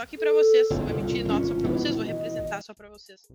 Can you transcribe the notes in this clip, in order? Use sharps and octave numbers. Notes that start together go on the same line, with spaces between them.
A4
F#1 B1 E2 F4
C2 A#2
G#1 C#4
B2 E3 B3 E4
D#5